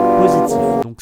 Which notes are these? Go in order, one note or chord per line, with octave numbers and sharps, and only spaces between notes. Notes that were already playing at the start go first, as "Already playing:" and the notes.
Already playing: B2 G3 B3 D4 F4
E2 C#3 F#3 A#3